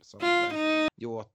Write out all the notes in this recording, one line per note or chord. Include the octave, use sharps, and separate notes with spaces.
F4
D#4